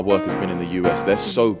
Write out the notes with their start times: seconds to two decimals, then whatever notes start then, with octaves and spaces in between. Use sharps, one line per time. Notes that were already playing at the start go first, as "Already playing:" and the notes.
0.10 D#4
0.29 C#2 C#3 F3 A#3
0.84 C#2 C#3 F3 A#3 F4
1.12 G#4